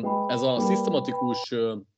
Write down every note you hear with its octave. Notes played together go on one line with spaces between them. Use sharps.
G#3 B4 G5 B5
G3 A#3 B4 G5 B5
B4 G5 B5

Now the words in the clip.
ez a szisztematikus